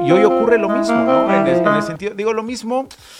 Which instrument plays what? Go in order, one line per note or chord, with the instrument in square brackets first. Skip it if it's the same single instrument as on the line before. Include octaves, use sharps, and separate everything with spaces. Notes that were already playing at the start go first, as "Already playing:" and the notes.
Already playing: [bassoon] F4
[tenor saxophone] C4
C4
[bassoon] E4
[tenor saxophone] G#3
A#3
C4
G3
F3
G#3